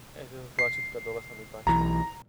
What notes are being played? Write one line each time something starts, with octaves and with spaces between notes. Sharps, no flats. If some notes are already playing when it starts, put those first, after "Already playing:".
C7
B1 E3 A#5